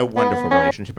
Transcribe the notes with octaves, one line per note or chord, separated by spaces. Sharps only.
B3
C#4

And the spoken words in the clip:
a wonderful relationship,